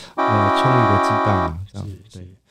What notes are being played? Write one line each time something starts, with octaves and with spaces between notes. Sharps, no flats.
C#4 E4 F#4 D#5 G5 D6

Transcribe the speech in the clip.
呃创意的激荡啊，这样对。